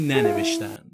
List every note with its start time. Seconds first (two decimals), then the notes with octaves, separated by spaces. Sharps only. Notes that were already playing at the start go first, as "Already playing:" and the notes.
0.15 G#4
0.24 F4
0.34 E4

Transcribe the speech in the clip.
ننوشتن.